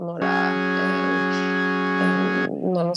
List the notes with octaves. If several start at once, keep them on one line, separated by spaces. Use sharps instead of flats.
F#3 C#4 G#4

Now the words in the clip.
några eh, någon